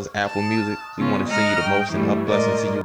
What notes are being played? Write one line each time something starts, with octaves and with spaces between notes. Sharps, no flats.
A5
C#3 B3 C#4 F4
G#3 D#5 F#5 A#5 F6
G2 G5
G2 E3 G3 A3
A2 G#3 A#4 D5 D#5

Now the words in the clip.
as Apple Music. We want to send you the most and up blessings to you